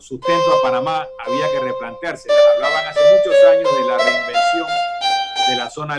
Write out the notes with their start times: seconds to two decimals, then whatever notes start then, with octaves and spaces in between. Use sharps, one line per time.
0.24 C5
1.26 C5
2.29 D5
2.63 E5
2.97 D5
3.31 C#5
3.65 C5
3.99 E5
4.34 F5
4.68 F5
5.02 G5
5.36 G5